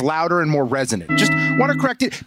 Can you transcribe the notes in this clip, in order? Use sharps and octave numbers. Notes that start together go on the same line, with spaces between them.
D#3 C4 C#4 D#4 E5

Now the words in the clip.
louder and more resonant. Just want to correct it.